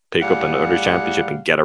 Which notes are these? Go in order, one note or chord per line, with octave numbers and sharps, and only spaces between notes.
A2 G3 G#4 F5 F#5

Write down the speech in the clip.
pick up another championship and get a